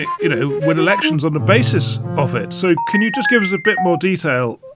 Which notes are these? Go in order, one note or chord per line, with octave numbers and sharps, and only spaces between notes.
C6
G#4
F4
G#4
C#5
F#4
B5
D#4
A2 C3
F3
A#5
A#6
G#5
G#6
C7
A#6
F#5